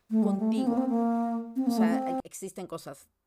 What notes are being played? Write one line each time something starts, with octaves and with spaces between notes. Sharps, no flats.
A3
G3
A3
C4
A#3
C4
A#3
C4
A#3
A3
C4